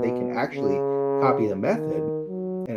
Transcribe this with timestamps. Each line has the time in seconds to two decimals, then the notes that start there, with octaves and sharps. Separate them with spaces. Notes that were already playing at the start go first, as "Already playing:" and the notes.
Already playing: B2
0.54 C#3
1.70 D#3
2.28 F#3